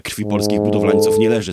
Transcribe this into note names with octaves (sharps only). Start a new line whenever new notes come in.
G#2
A4